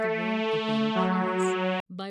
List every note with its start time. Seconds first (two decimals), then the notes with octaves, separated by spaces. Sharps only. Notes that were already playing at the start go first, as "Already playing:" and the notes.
Already playing: A3
0.95 F#3